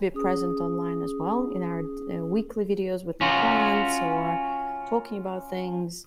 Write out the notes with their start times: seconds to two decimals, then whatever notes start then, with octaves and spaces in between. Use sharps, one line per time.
0.14 C#4 G#4 D#6
3.21 C#4 F4 F#4